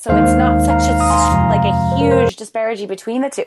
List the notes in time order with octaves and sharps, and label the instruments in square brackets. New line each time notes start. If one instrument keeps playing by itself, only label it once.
[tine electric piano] D#2 D#3 G#3 D#4 C5 F5
F5 A#5
A#5 D#6
G#5 C6
F5 A#5
F2 C3 F3 G#3
C5
A#4
C5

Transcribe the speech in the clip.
So it's not such a, like a huge disparity between the two.